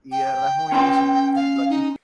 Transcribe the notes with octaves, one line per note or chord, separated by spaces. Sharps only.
G5
C#4 B5 C6
F5
D#4